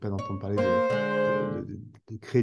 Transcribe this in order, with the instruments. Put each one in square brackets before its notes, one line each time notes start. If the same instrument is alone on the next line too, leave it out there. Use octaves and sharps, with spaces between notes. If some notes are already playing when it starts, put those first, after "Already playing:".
[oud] C#5
[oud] A#3 [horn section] C5
[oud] D3 G#3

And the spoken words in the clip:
pas d'entendre parler de, créer